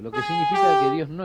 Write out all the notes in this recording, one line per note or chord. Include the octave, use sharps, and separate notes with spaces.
G#4
G4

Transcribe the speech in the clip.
lo que significa que Dios no